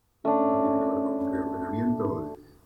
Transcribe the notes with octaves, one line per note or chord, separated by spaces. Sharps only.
A3 C#4 D4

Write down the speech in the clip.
Y esto tiene que ver con un reordenamiento de-